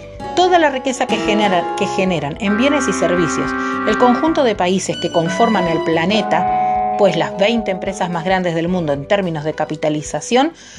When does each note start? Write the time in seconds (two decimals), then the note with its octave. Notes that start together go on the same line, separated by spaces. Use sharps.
0.20 C#4 F#4
1.09 E3 A#3 E4 A#4
1.41 F4 G#4 C#5
2.45 C4 C#4 G4
4.92 D4 F#6
5.26 F#3 B5
5.55 F4 E5
6.10 G#3 F#5